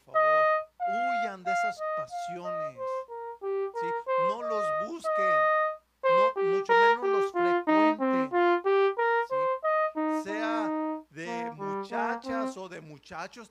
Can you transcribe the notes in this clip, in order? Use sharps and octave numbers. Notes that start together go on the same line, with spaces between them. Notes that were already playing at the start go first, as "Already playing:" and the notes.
D#5
F5
F5
D#5
F5
D#5
C5
A#4
G4
A#4
C5
D#5
D#5
C5
G4
A#4
G4
F4
D#4
C4
F4
G4
A#4
C5
D#5
D#4
D#4
A#3
G3
A#3
C4